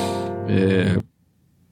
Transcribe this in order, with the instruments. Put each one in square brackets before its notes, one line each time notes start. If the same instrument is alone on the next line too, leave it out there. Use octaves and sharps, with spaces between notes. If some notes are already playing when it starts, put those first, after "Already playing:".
Already playing: [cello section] G2 G3 [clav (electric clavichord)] C3 F3 A#3
[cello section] G#2 G#3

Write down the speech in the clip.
É...